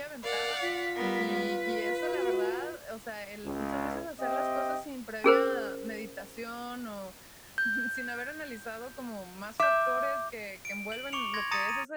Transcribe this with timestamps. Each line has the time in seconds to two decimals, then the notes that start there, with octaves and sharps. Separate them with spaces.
0.24 A#4 D5 F5 F#5
0.62 F4 B6
0.95 G3 B3 A#4
1.37 B4
2.11 F#4
3.45 C#2
4.20 C4 G4 D#5 E5 G5
5.24 C#4 G#4 A#4 C5
7.58 G6
9.60 E5 D6 G6
10.65 D7
10.92 F#7
11.13 C#6 D6 C#7 F7
11.34 C6 G#6 A#6
11.51 A#5 D#6 A6 A#6 C#7 D#7
11.65 A#5 D#7